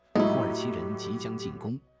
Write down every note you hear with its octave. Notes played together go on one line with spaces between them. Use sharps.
A2 F#3 G#3 D#4 E4 G4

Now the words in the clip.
土耳其人即将进攻，